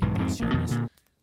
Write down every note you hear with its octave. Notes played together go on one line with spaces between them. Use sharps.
B1 G#2 E3
F2 G#2 G#3 C4
A1 A#3
F2 B2 D#3
A#2 D3